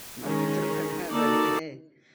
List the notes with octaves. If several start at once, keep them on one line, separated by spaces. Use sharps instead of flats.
D#3 G#3 C#4
A#3 D#4 F#4 A4 D5